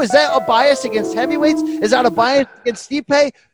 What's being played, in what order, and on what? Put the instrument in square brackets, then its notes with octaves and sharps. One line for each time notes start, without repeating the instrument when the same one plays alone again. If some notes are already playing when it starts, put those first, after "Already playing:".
[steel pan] F#5
E5
D#5
C5
A4
E4
F#4
E4
D#4
E4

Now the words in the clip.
Is that a bias against heavyweights? Is that a bias against Stipe?